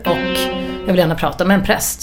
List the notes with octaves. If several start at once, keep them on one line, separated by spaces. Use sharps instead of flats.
F#3 C4
F#3
F#3
F#3
F#3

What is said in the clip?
och jag vill gärna prata med en präst.